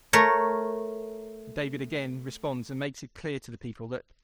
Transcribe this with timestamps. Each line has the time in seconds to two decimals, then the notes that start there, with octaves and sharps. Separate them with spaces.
0.13 A3 A#4 C#5